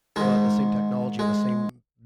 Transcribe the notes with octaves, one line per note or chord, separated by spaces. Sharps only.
G#2 D#3 G#3
G#3